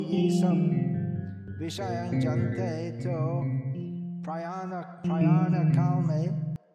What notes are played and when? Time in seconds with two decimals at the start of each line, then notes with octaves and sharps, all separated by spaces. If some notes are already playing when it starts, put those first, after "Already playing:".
Already playing: G3
0.12 G3
0.17 F3
0.50 D#3
0.72 C3
0.94 G#2
1.16 G2
1.48 G2
1.81 A#2
2.12 C3
2.26 A#2
2.39 G#2
2.52 A#2
2.99 C3
3.10 C#3
3.42 C3
3.75 F3
5.04 F3
5.21 D#3
5.37 D#3
5.53 D#3
5.70 C3
5.86 C3